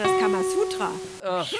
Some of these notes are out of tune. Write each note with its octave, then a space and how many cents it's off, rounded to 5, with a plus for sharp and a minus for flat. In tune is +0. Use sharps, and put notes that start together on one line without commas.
F#4 +20